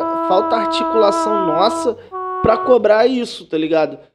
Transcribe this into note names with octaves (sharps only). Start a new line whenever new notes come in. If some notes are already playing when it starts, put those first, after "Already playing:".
Already playing: E4
F#4